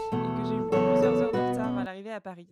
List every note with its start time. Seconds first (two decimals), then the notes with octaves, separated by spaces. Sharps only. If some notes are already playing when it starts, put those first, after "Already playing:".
Already playing: A4
0.12 E2 B2 A3
0.72 E2 C#3 F#3 B3 A4 C#5
1.02 A4 C#5
1.33 B2 B3 F#4 B4
1.64 C#4